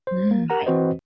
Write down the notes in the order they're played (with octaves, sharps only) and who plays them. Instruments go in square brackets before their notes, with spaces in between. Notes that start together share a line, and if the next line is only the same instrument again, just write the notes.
[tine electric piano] C5
A#3
G4 A#4 F#5 A#5
E3 C4 F#4 B4 C5 D#5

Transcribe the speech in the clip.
うん、はい、